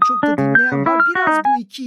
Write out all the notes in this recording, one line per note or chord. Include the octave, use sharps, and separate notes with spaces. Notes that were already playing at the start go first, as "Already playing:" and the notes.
D#6
D4
C#3
G6
C#3
E4
F6
F#4
D#4
G#5